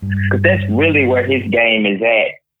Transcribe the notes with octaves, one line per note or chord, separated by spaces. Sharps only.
G2